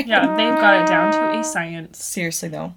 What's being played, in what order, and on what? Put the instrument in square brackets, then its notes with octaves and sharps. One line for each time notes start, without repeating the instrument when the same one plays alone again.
[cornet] D#4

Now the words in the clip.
Yeah, they've got it down to a science, Seriously though.